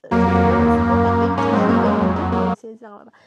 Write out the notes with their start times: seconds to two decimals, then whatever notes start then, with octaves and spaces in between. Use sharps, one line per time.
0.11 F2 F#3 A#3
0.28 F#3
0.43 D#2
0.59 D#2
0.74 F#2
0.90 F#2
1.06 F#2
1.22 F#2
1.37 G#2 A#3 C#4
1.53 F#3 G#3 C4
1.69 F#2 F#3 A#3
1.85 F#2 G#3
2.00 F2 F#3
2.16 F#3
2.32 F#3 A#3